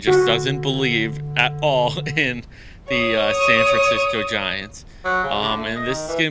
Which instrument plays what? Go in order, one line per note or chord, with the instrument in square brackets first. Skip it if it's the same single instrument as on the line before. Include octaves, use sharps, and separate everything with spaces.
[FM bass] D3 [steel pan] F#4
[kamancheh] C#5 D#6
[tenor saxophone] F#3
C#3
D3
A3
D#5
D#3
E3